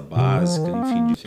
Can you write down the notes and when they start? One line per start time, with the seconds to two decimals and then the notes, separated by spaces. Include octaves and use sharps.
0.16 A#2
0.20 C3
0.38 F3
0.56 D#3
0.65 F3
0.74 A#3
0.83 C4
0.91 A#3